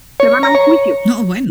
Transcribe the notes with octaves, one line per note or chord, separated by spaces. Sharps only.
C#5
C#5
A#5
C#5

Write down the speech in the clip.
se van a un juicio. No, bueno.